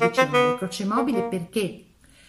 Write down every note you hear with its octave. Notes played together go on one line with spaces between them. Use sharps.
A#3
C4
B3
A#3
A#3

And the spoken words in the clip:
dicembre. Croce mobile perché